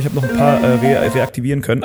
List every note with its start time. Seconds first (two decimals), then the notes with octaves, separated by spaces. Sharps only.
0.23 C5
0.28 A#3 A#4
0.38 E5
0.48 D5
0.57 E5
0.85 F5
0.94 E5
1.05 C5
1.13 A#4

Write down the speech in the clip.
Ich habe noch ein paar äh, re reaktivieren können.